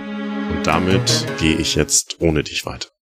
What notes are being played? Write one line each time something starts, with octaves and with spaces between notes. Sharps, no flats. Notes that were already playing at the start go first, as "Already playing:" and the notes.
Already playing: G#3 C#4 G#4
D#2 D#3
B2
D#2 D#3
C#3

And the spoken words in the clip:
und damit gehe ich jetzt ohne dich weiter.